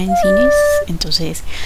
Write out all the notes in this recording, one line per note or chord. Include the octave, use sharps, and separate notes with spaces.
F5
D5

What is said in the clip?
en cines, entonces